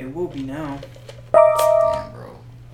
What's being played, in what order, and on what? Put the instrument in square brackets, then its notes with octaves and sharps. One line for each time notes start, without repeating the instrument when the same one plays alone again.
[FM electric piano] D#5 E5 A#5 D6